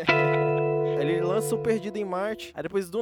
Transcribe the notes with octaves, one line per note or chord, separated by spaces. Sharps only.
D3 F4 B4 E5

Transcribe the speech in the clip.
Ele lança o Perdido em Marte, aí depois do